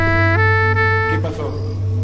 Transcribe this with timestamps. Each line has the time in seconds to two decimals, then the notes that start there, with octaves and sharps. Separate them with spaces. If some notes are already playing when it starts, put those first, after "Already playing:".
Already playing: E4
0.37 A4
0.75 A4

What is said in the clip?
¿Qué pasó?